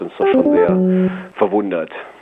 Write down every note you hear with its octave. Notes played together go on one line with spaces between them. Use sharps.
G4
C4
D4
A4
F#3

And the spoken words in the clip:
uns doch schon sehr verwundert.